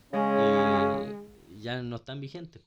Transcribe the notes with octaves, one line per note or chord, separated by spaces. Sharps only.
C#3 G#3 C#4